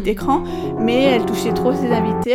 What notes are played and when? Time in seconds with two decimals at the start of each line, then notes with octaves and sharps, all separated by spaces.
0.20 F2 F4
0.48 E4 F#4
0.63 C#3
0.77 E4 F#4
1.05 F#3 F4 G4
1.48 F2 F#4 G#4
1.90 F2 G4 A4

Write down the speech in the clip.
Mhm. écran, mais elle touchait trop ses invités.